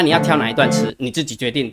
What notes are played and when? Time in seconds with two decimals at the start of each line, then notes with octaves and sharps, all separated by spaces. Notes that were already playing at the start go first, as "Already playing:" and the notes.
0.09 D3 F3 A3
0.59 D3 F3 A3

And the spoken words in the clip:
你要挑哪一段吃，你自己决定。